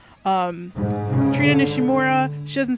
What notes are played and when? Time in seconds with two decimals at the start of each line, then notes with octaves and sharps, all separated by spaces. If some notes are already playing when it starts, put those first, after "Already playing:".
0.76 G#2
1.11 C#3
1.45 D3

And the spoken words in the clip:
Um, Trina Nishimura, she doesn't